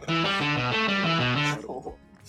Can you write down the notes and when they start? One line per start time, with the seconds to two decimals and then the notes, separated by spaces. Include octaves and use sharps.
0.09 E3
0.24 G3
0.40 D3
0.57 B2
0.71 A3
0.88 G3
1.04 E3
1.19 B2
1.35 D3